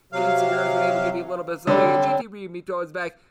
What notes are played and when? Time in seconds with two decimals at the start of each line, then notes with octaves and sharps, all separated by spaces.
0.12 C3 F#3 F5
1.67 D3 G3 C4 C#5